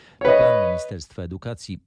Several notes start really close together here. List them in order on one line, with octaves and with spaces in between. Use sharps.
C#5 B4 D#5